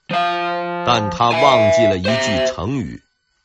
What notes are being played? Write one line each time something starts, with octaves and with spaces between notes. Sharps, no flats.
F3 F5
E5 G#5
C5 E5